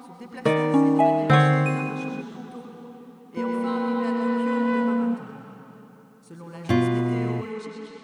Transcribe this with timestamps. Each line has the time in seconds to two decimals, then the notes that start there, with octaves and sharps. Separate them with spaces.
0.45 D#3 D5
0.74 C#4
0.99 E5 G#5
1.30 D3 C4 C#5 F#5 C7
1.66 D#7
3.37 A#3 B4
6.69 B2 F4